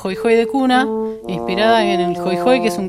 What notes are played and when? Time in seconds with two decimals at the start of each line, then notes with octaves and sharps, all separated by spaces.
0.12 A4
0.74 A3
1.23 A#2
1.76 F4
2.14 F3